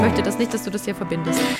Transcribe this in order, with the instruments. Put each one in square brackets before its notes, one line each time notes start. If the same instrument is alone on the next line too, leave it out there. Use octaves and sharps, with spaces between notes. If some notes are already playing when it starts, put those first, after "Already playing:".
Already playing: [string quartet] B2 A3 E4
[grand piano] B3 D4
[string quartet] C3 E3 G3
[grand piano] C4 E4
B3 D4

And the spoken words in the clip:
möchte das nicht, dass du das hier verbindest.